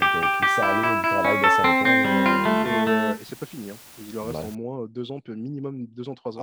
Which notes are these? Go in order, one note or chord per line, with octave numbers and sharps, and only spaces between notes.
G4
G4
G4
E4
E4
E4
C#4
A4
C4
C4
G3
F4
A3
A3
A3